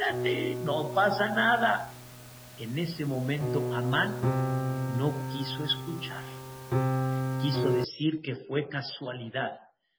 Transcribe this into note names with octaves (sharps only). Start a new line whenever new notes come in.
B2
B2
C3
C3
B2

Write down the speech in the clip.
no pasa nada. En ese momento Amán no quiso escuchar, quiso decir que fue casualidad.